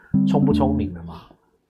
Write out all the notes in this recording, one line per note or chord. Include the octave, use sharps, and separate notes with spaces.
D3 G3 C4
C4
E2 A3 D4